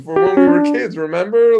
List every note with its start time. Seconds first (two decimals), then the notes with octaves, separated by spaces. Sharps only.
0.16 G4
0.27 G4
0.37 C#4
0.47 D4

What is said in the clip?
for when we were kids remember?